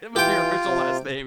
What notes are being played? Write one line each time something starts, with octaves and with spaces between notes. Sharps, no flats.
E3 F4 G4 G5
C3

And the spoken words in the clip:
That must be her official last name.